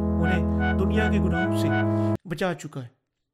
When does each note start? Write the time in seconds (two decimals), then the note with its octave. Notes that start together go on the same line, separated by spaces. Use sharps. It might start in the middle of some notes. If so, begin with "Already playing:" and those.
Already playing: E2 E3 G#3
0.23 F#5
0.60 F#5
0.96 F#5
1.33 G#2 G#3 E4 F#5
1.69 F#5